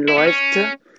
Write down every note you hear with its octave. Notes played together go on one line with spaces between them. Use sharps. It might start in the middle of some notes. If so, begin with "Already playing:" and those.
E4
B3
C#4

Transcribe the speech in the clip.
läuft